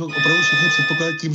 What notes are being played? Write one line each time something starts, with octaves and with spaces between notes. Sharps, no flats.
D#6 A6